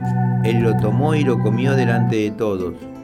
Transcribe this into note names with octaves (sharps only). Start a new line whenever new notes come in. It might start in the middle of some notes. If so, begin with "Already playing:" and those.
Already playing: B2 F#3 B3 F#5 A5
F#5 A5
F#5 A5
G5 B5
G5 B5
G5 B5
F#5 A5